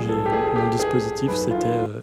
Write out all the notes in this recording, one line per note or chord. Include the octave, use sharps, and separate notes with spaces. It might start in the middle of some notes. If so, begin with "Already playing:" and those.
Already playing: C2 A#2 F#3 G#4
A4
G4
G#4
G#4
G4
G#4
D#2 D#3 F#3 A3 B4
F4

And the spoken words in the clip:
mon dispositif, c'était